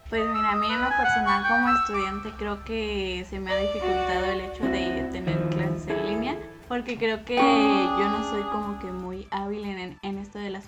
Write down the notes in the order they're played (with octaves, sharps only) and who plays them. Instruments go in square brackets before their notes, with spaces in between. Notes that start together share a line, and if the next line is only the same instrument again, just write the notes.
[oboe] D#5
E6
D#5
B4
G#5
F#5
C#6
G5
E6
D6
[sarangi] D5
[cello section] F#4
[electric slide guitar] C4 E4 F#4 F#5
D#3 F3 E4
E4 G#4 A4
[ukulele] C#4 F#4 G5 [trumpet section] D4 G#4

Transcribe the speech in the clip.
Pues mira, a mí en lo personal como estudiante creo que se me ha dificultado el hecho de tener clases en línea, porque creo que yo no soy como que muy hábil en, en esto de las